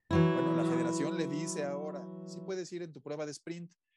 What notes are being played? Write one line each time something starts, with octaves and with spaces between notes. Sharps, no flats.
E3 F#3 E4